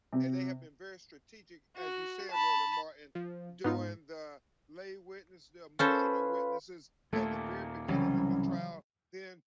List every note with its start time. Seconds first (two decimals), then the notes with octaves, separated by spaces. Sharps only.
0.13 C3
1.76 F#4
2.31 A5 B5
3.15 F3
3.64 G#2 B3 D#4 F4
5.79 C#4 F4 A4 B4 C5
7.13 D#2 A#2 A3 D5 E5
7.88 C2 C#3 E3 F#3 G3 C#4